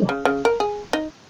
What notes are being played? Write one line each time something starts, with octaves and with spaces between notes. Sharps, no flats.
C#3
C#3
A#4
G#4
D#4